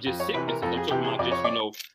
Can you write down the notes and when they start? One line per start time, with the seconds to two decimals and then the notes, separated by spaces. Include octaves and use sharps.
0.06 F2
0.20 C#5
0.34 C3 E3 B4
0.48 A#4
0.62 F2 A4
0.77 G#4
0.91 C3 E3 G4
1.04 G#4
1.19 F2 D5
1.31 C#5
1.44 D5